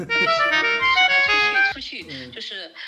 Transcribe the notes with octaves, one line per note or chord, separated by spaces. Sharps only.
A#4
E5
D5
D#4
A#4
C6
F#5
C#5
G#4
G5